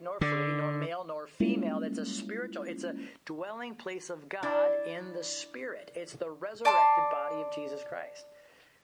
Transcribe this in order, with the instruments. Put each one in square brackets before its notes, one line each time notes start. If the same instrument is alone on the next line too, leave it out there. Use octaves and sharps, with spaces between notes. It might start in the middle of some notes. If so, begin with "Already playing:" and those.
[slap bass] D3
[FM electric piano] G3 G#3 A#3 C#4 E4 F4
[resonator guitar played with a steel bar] D4 E4 D5
[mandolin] D5 A5 C6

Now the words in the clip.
nor free, nor male nor female. It's a spiritual, it's a dwelling place of God in the Spirit. It's the resurrected body of Jesus Christ.